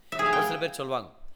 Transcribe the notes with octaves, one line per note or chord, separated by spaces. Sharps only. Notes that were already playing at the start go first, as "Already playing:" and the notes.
E5
G#4
F5
G5